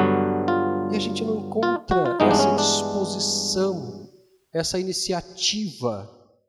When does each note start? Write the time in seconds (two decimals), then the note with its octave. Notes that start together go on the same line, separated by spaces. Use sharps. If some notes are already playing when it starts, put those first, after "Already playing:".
Already playing: G2 D3 F#3 B3 F#4
0.48 F4
1.63 F4
1.91 F#4
2.06 F4
2.20 G2 E3 G#3 B3 D#4
2.31 D4
2.39 C#4
2.58 D4